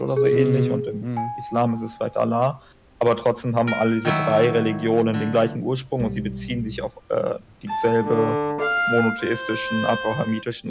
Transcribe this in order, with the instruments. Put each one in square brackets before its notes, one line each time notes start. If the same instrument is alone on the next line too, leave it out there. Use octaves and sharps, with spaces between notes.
[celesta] G#4
G#5
[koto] A#4
D#3 F#3 E4
D3
[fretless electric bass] B1 G3
[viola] A5
D3
F5
C5